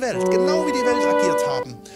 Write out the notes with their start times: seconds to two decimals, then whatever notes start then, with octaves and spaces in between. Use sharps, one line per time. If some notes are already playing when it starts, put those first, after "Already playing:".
0.12 F#3 B4
0.44 B4
0.85 D4